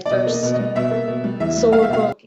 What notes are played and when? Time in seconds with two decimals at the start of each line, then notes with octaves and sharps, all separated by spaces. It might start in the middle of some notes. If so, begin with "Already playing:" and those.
0.06 D5
0.10 B2 D#5
0.27 A#3
0.33 D#5
0.43 B2
0.54 D#5
0.59 G3
0.75 B2 E5
0.91 A#3
1.08 B2
1.24 G3
1.40 E2 E5
1.56 G3
1.72 A#3 F5
1.82 E5
1.89 B2 F5